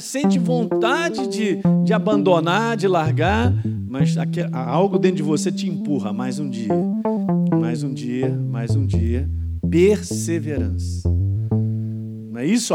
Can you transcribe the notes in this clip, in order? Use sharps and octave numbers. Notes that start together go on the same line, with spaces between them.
G3
F3
E3
F3
F3
A3
G3
F3
D3
B2
E2
F2
G2
A2
A2
G2
E3
G3
A3
G3
F3
G3
A3
A3
G3
F3
E3
D3
C3
A2
G2
F2
E2
F2
A2
F2
F2
G2
A2
A2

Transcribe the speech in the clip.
sente vontade de, de abandonar, de largar, mas algo dentro de você te empurra mais um dia, mais um dia, mais um dia. Perseverança. Não é isso?